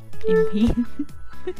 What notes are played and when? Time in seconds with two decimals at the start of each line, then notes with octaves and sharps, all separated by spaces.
0.24 A4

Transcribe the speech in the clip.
En fin.